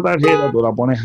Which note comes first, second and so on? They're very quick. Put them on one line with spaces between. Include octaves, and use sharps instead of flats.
G#4 G#5 B4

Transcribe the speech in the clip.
tarjeta tú la pones